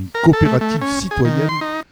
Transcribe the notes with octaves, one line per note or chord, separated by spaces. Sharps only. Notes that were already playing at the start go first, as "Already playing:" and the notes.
A#4
A4
A3
A3
C#4
G#4
D#3
C6
D#4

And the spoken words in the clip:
une coopérative citoyenne